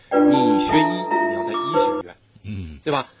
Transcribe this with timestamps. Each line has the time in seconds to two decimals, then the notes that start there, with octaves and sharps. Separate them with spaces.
0.11 D4 F4 B4 D5 G5
0.33 A5
0.69 A4 E5 G#5 A#5
1.11 E4 F4 E5 A#5
1.54 D6
1.74 D#4 B4 C5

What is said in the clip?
你学医，你要在医学院，嗯，对吧？